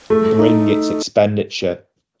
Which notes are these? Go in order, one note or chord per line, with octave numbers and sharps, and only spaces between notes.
A3
D#4